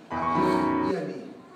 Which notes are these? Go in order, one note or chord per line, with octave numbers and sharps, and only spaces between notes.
E2 B5
C#6
D#3 F#3 C#4 B5